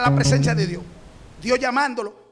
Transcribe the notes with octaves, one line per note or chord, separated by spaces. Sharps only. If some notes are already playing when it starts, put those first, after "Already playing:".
C#3
C#3
D#3
F3